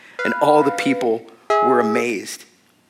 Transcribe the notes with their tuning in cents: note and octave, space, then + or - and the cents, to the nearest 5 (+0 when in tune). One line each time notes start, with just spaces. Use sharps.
B4 +0 F5 -5
G#4 +0 E5 -35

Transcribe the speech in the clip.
and all the people were amazed.